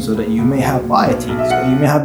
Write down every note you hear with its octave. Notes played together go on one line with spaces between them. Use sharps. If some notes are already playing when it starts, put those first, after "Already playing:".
Already playing: C#3
C#2
C#2
F#3
A#2
B1
B1
E5
F#3 F#5